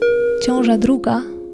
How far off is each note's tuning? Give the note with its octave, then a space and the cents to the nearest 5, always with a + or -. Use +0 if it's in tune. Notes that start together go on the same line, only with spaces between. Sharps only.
A#4 +35